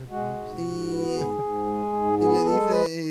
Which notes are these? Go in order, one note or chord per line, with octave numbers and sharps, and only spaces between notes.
G#3 F#4
G#2
G#2
B3
G#2 G#4
G#2
G#3
G#2
B3 G#4
G#3 A4
B4